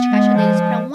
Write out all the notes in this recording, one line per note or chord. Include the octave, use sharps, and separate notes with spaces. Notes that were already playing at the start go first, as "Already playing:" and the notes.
Already playing: B3
G#3
F3
G#3